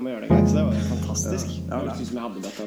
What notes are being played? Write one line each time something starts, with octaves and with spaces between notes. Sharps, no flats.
F2 C#3 E3 F3 G#3 A#3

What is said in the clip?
om å gjøre det engang, så det var fantastisk. Ja, ja, det som jeg hadde bedt deg